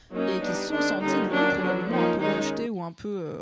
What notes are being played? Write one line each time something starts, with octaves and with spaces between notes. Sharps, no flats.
F#3 A#3 C#4 D#4
G3 B3 D4
D#3 G#3 C4 D4
D3 G3 A#3 C#4 D#4
D#3 F#3 A#3 C#4 D4
D3 F#3 B3 D4
F3 A#3 C#4 D#4
D#3 G#3 C#4 D#4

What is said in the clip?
Et qui se sont sentis du coup probablement un peu rejetés ou un peu euh,